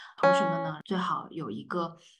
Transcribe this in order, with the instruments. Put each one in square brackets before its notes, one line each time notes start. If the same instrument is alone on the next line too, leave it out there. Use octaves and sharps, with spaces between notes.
[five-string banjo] C#4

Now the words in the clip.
同学们呢最好有一个